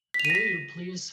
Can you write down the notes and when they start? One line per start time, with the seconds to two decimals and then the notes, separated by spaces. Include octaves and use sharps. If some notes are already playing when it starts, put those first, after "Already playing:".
0.14 B6
0.20 F7
0.25 D#7
0.30 A#6
0.35 B6